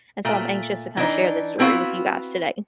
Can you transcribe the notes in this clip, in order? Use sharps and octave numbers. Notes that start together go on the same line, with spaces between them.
A#2 A3
E3 D4 D#4
B3 C4 E4 F#4 F5